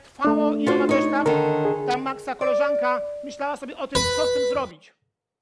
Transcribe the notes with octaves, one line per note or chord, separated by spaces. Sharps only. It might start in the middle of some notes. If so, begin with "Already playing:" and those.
A3 D4
F4 F#4 C5
D#4 C#5
D3 D#3 A#4
G#4
D5
B4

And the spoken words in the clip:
trwało, i ona też tak, ta Maxa koleżanka, myślała sobie o tym, co z tym zrobić.